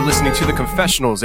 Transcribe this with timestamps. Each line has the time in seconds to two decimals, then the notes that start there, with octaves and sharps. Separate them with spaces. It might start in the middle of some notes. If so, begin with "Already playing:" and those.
Already playing: D#3 A4
0.10 G#4
0.31 G#4
0.73 F#3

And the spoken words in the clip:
listening to The Confessionals,